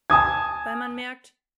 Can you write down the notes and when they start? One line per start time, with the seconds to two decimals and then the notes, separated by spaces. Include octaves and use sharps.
0.10 G#5 A5 D#6 G#6